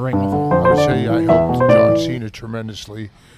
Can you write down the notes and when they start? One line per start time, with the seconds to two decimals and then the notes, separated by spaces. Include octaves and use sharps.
0.13 G2
0.32 D3
0.51 F2 C5
0.65 C5
0.71 D3
0.78 D5
0.91 A2
1.10 E3
1.29 E2 E5
1.49 B2
1.60 C5
1.68 A2 D5
1.88 E3